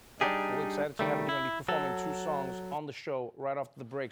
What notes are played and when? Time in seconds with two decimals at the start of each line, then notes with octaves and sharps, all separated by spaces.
0.21 G3 D4 D#4 G4 G#4
0.99 D#3 G3 A3
1.29 E4
1.68 F#3 A4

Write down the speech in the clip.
Oh, well, we're excited to have it. You're going to be performing two songs on the show right after the break.